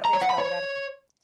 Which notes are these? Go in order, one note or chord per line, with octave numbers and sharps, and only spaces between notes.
A#5
C#5
F#5
B5
C#5